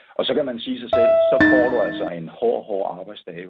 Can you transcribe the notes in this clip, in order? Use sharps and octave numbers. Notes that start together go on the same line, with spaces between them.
E5
D#4 A6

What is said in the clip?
og så kan man sige sig selv, så får du altså en hård, hård arbejdsdag